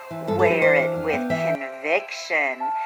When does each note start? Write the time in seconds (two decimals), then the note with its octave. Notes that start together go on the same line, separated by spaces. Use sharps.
0.11 E3
0.27 G2 A4
0.39 A4
0.45 F3
0.50 G4
0.61 E3 C5
0.79 D4
0.96 F2
1.13 B3
1.30 E3 E5